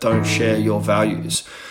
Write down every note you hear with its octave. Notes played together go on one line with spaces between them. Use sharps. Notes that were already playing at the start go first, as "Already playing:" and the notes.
G#2 E3 A3 B3 D#4 E4